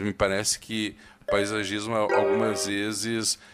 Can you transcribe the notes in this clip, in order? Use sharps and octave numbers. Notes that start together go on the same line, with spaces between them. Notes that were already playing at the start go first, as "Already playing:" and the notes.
D5
F4 G4 B4 C#5 D#5 A5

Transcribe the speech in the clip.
me parece que paisagismo algumas vezes